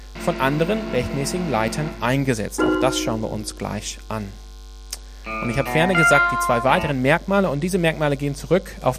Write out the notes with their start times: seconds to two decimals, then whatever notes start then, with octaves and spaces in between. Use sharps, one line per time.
0.16 A2 F3
2.58 D#4 F#4 B4 C5 C6
5.26 A2
5.66 B2
5.95 F5
6.11 F4
6.69 A2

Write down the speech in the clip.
von anderen rechtmäßigen Leitern eingesetzt. Auch das schauen wir uns gleich an. Und ich habe ferner gesagt, die zwei weiteren Merkmale, und diese Merkmale gehen zurück auf